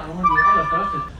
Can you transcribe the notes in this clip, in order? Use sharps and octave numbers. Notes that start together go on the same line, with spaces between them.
D6
B5
A6
D6